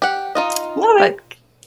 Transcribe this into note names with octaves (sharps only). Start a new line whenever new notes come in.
G4 F#5
D#4 F4 D#5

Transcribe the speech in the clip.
Love But it.